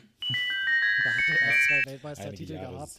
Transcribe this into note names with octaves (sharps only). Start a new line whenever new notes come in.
F#7
B6
G6
A#6
G#6
A6
C#7
A#6
D7
E7